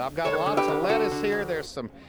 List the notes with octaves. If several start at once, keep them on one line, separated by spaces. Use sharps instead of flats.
D2 A4 C#5
D3
G4 B4
D2
D3 F#4 A4
D3
D2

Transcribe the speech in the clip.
I've got lots of lettuce here. There's some